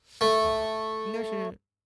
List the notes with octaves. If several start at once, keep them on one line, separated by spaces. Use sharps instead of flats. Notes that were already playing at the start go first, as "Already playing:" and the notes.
A3